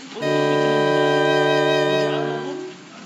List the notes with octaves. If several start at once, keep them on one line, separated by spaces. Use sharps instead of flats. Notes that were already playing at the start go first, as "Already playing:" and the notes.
D3 F#4 D#5 G5 B5